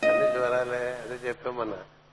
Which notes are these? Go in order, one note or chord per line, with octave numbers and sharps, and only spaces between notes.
D#5